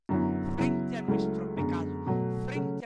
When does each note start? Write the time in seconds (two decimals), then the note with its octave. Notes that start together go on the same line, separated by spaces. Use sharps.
0.09 F#2 D3 F#3 B3 E4
0.58 C#3 F#3 B3 E4
1.08 C#2 C#3 F#3 A3 E4
1.57 F#2 D3 G#3 B3
2.06 B2 F#3 A3
2.55 C#3 F#3 A3 C#4